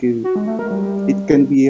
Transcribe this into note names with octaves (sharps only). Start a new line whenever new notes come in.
F#4
G#3
A3
A#4
G3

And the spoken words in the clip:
it, it can be